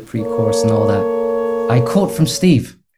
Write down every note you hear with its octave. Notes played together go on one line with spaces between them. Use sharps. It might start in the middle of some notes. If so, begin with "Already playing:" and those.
A#3 A4 C#5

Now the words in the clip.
pre course and all that. I quote from Steve